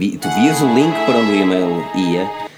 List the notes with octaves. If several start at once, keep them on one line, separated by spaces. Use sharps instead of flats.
A3 E4 G#4 F#5
E5
D#4 G#4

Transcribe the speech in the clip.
tu vias o link para onde o e-mail ia